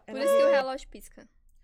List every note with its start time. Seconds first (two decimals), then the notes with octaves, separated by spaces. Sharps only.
0.21 C#5